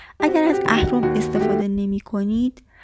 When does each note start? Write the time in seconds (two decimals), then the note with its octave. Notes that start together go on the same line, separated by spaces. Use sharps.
0.20 G4
0.27 C4 F#4
0.47 F#4
0.53 G4
0.65 D#3
0.77 F#4
1.03 D#2 F#4
1.35 F#4
1.40 A3 G4